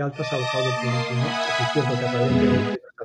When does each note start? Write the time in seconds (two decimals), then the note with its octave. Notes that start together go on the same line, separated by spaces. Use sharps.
0.10 D#5 A5 D6 D#6
0.74 A#3 C6 C7
1.13 E5 F#5 G#5 B5 D#6 G#6
1.81 B3 E5
2.19 G#3 B3 G#4